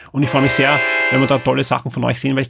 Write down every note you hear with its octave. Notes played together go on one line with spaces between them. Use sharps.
C#4 D4 E4 G4 G#4 C5